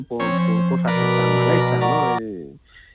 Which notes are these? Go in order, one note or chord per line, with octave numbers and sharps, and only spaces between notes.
F3 C4 C#4 C#5
C5
B2 A#4 B4 D5
A#4 D5 F#5 A#5 C#6